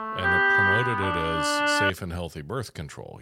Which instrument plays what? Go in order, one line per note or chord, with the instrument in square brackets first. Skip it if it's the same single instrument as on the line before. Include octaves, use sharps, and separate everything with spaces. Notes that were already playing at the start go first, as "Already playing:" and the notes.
Already playing: [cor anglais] A3
[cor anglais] B3 [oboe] G4
[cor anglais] D4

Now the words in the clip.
and promoted it as safe and healthy birth control.